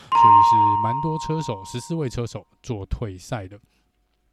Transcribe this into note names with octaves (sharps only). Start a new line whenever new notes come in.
A#5 C6